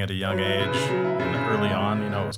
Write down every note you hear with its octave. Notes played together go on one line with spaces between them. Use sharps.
C#5
F#3 B4
E4
C#3 B4
C#3
F#3
E4
C#3
C#3
G#3
E4
C#3
C#3
G#3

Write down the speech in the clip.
at a young age. And early on, you know, it was